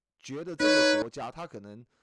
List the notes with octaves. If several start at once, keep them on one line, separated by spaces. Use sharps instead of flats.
D#4 B4 C#5